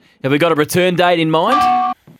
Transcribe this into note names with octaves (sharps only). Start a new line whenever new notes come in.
B3 F#5 C#6 D6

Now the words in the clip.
Have we got a return date in mind?